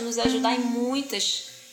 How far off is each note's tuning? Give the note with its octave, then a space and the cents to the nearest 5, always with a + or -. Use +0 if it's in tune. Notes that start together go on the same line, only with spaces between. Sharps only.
C4 -15